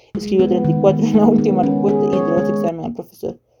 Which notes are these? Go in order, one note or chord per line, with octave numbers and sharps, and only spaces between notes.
G#3
B3
D#3
D#3
G#3
B3
C#4
G#4
C#5
G#3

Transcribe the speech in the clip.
escribió 34 en la última respuesta y entregó su examen al profesor.